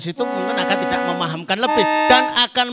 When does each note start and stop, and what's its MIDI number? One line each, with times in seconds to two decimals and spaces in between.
0.18 1.48 59
0.18 1.48 61
1.67 2.35 63
1.67 2.35 81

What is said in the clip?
situ mungkin akan tidak memahamkan lebih. Dan akan